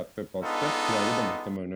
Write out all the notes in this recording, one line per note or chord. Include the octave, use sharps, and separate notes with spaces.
G#3 B3 D4 D#4 F4 A4